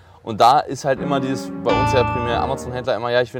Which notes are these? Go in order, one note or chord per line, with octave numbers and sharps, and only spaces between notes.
F3 G3 C#4
A1 E2 D4
D#2 D#3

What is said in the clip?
Und da ist halt immer dieses, bei uns ja primär Amazon-Händler immer, ja, ich will